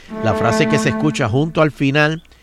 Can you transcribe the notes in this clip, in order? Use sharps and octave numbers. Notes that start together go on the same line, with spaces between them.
A3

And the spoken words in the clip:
la frase que se escucha junto al final